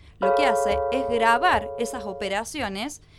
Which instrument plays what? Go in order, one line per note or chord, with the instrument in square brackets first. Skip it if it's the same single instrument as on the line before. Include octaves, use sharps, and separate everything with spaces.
[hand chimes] G#4 A4 C#5 F5 B5 F6